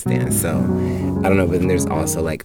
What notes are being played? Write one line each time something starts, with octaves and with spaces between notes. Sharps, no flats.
B2 F#3
C#2
G#2
C#2
F#2 B2
F#3
C#2
C#3
G#3
E1
D#2
C#3
G#3
D#3